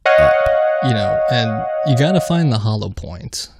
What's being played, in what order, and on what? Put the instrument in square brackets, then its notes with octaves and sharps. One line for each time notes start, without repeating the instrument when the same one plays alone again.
[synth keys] C#5 D#5 F5 F#5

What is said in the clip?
up. you know, and you got to find the hollow points.